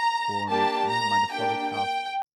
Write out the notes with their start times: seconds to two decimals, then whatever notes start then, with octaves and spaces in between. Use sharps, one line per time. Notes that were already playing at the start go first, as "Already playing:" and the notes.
Already playing: A#5
0.50 A#3 D4 G4 A5
0.90 A#5
1.31 A#3 D4 G4 G5
1.72 G5